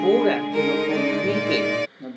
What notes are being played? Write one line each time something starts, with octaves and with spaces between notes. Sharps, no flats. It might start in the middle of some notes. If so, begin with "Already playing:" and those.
Already playing: D3 G#3 D4 G#4
D3 G#3 D#4 A#4
D5
A#2 G#3 D#4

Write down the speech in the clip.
pura que los purifique, nos